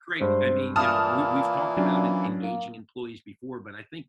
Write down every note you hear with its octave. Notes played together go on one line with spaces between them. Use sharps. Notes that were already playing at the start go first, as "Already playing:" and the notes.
G2 G#3 C5
A#2 E3 A#3 E4 A5 D#6 F6
F#3 C#4 D4
A#3